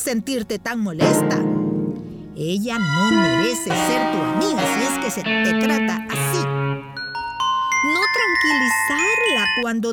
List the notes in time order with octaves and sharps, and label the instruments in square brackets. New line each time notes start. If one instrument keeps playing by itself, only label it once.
[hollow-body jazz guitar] A#2 D3 D#3 F3 G#3 A#3
[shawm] F5 [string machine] B5
[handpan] E4 [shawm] F4
[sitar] F3 G3 F#4 [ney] D#4
[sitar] F#3 A#3 [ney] C#4
[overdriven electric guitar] A3
C#3
[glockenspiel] F#6
A#5
C6
C7
A6
B6
A#6
A5
A5
D#7
F#7
A6